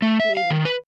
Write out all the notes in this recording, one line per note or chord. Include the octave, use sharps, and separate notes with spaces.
A3
E5
F5
D#3
B4